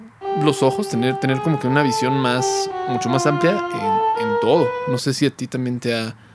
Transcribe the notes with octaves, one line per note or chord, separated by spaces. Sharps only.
G4
G4
G4
G#4
A4
G4
F#4
F4
A4
A#4
B4